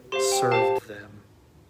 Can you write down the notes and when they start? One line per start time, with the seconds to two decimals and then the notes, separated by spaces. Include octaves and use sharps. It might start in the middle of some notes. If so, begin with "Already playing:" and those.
0.12 G4 C5 F5 C6
0.32 G5
0.51 G4 C5 F5 A5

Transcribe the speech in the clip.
served them.